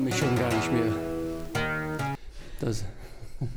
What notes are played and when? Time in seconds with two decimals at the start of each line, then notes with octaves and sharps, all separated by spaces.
0.11 F#3
0.21 E2 E3
0.36 F#2 F#3
0.51 E2 E3
1.55 D#2 D#3
1.99 C#3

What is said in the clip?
mich schon gar nicht mehr. Das